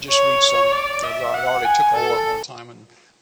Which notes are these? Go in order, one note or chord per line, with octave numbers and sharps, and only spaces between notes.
C#5
D5
E5
F#5
G#5
A4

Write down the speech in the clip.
Just read some, because I already took a whole lot more time and